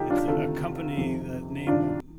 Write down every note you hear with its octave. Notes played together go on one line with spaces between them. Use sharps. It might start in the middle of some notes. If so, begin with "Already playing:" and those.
Already playing: F2 D3 D#4 F4 G4 A4
D4 F4
D2 C3 D#3 F4 A4
F2 C3 D#3
G2 D#3 D4 F4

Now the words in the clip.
It's a, a company that name will